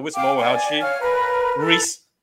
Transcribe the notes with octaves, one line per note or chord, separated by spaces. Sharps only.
F5 G5 D6
D5 G#5
C#5 F5 F6
A#4 B4
A4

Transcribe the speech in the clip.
为什么我要去 risk